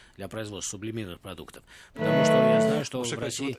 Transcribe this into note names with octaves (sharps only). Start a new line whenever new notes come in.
D#3 F#3 A3 B4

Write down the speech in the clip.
для производства сублимированных продуктов? Потому что я знаю, что Маша, в России...